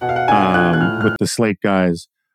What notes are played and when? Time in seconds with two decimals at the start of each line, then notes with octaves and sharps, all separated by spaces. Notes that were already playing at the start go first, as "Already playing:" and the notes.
0.01 B2 F#5
0.09 F5
0.16 F#5
0.28 D4 G#5
0.54 F4 F#6
0.73 F#6
0.81 A2 F6
1.01 F6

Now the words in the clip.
um, with the Slate guys